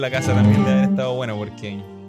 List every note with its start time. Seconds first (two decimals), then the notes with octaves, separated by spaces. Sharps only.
0.14 E3
0.24 G2
0.34 G#2
0.44 D3
0.54 G3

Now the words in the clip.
la casa también debe haber estado bueno porque,